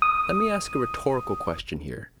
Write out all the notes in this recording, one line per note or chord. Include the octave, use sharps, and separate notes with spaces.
D#6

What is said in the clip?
Let me ask a rhetorical question here.